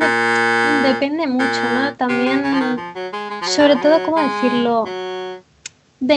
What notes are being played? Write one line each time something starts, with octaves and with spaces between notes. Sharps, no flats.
A#2
A#2
C3
C3
C#3
F3
D#3
F3
F#3
G#3
G#3
F3
F#3
C#3
D#3
F3
F#3
G#3
F#3